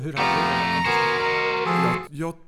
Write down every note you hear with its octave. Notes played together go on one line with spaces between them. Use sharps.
F2 A3 B3 F4 G4 A#5
B3 F#4 A#4 C5 G#5
D#5
F3 G#4 A4